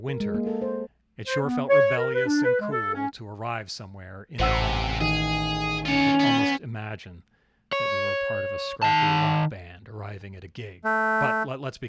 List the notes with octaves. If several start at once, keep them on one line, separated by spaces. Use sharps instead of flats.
A#4
G#3
A#3
A4
C5
C5
B3
C#5
A#4
B4
D4
B4
G#3
A4
C#4
A1 C3 C5 F#5 E6
D#3 G#4
C#4 F4 C#5
B3
C#5
D#3 A5
A3